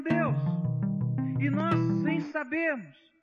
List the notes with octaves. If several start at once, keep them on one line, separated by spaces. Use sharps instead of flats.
D#3 A#3 D#4
C#3
F3
B2
G3
B2
C4
B2
G3
B2 E3 E4
G3
D4